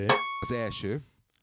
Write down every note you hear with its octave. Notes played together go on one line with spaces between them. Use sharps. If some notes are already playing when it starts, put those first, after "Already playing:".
C#6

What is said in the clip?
Okay. Az első